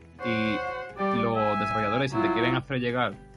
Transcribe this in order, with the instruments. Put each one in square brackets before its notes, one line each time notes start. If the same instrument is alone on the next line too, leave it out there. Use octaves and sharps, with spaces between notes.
[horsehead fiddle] C5 F#5 [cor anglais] C#5
[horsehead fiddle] G3 D5 [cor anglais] G4
[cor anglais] E5 [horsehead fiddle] G#5
[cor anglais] F#3 [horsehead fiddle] E4 F4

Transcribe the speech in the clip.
y los desarrolladores si te quieren hacer llegar